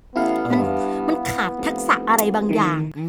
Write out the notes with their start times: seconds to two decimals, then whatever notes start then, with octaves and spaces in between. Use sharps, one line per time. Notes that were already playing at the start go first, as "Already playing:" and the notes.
0.16 A1 B3 E4 F5
0.50 G2
1.58 F1
2.49 D#3 E3